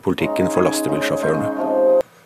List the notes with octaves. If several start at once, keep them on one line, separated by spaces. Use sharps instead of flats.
C#3 G#3 D#4 A#5
G#5
C#3 G#3 D#4 G#5
C#3 G#3 D#4
C#3 G#3 D#4 G5
C3 F3 G#3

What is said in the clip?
politikken for lastebilsjåførene.